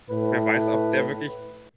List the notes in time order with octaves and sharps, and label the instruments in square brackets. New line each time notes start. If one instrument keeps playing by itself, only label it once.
[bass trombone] A2 [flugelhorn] B4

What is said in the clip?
wer weiß, ob der wirklich äh,